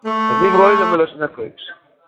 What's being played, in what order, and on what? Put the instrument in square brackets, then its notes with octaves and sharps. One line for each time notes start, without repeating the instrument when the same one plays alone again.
[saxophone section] A3